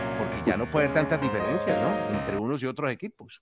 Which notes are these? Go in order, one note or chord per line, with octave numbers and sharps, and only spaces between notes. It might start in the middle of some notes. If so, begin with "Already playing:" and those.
Already playing: C2 A#2 F#3 C#4 C#5
D#2
C#3 G#3 C#4
G#2 C5
D#5
C#5
F#3 A#3 D#4 F5
D#5
C#2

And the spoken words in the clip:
porque ya no puede haber tantas diferencias, ¿no? Entre unos y otros equipos.